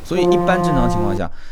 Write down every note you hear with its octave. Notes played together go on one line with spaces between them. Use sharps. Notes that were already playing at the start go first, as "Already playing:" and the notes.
F3